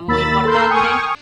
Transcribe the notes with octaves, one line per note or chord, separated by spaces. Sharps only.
D#2 A#3 B5 E6 A6
A4 A#4 C6 E6 G6
G5 G#5 C#6 D#6 F6